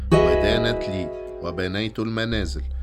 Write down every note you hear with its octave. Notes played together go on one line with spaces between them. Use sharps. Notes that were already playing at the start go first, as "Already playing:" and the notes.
F#4 G#4 B4 D#5 E5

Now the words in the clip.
ودانت لي وبنيت المنازل